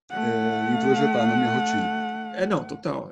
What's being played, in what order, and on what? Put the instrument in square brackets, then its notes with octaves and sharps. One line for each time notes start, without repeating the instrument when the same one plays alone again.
[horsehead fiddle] A3 F#5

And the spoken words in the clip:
é, introjetar na minha rotina. É, não, total.